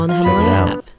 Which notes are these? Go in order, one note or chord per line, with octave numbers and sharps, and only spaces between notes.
F4
B3 B5
D4
B3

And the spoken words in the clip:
on the Himalaya app.